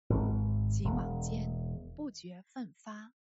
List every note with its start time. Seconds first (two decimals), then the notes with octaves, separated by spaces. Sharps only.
0.10 G#1
0.85 E1